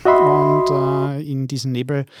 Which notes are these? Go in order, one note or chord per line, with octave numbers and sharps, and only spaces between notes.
F#4 D#5 E5 B5 C6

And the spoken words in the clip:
und äh, in diesen Nebel